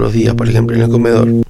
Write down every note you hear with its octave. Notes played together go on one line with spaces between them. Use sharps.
A#2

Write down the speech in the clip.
los días, por ejemplo, en el comedor.